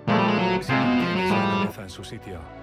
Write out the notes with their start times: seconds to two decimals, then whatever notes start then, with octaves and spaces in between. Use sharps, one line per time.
0.08 A#2 F3 G#3 A3
0.18 G3
0.28 G#3
0.39 F#3
0.69 C3 G#3 C4 F4 G#4 C5
0.85 B2
1.00 F3
1.15 F#3
1.30 A2 F3 G3 G#3